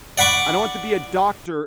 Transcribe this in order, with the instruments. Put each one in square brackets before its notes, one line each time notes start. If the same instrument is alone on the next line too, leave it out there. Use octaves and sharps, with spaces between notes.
[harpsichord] D5 F#5 B5 C#6 D6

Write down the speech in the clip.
I don't want to be a doctor